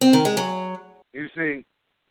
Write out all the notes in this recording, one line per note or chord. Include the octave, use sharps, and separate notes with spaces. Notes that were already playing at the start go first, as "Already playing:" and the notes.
C4
D#3
G#3
F#3